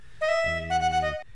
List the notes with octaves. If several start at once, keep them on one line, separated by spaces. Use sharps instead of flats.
D#5
E5
F#5
F#5
F#5
D#5